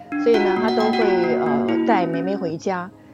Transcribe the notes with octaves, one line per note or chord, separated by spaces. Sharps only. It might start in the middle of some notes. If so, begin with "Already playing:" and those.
Already playing: F5
D4
F4 F#4 F#5
A#3
F#5
A#3 G5
F#4 F#5
F4
A#3
A#3
E4
C#4
C#4